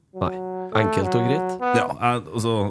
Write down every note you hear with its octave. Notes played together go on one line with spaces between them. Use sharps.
F#3
A3
F#3
B3